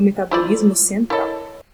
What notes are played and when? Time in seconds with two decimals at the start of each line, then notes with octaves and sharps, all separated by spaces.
0.31 F#3 E4 F4 C5 D5
1.10 E4 A4 A#4 C#5 D#5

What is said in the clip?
metabolismo central.